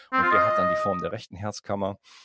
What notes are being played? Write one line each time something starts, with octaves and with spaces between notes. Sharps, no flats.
C4
F4
D#5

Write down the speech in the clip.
und der hat dann die Form der rechten Herzkammer.